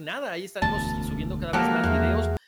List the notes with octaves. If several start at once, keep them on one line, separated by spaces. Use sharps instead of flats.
E1 D2 A5
F3 G#3 A#3 F#4 G4 A4
E2 F#4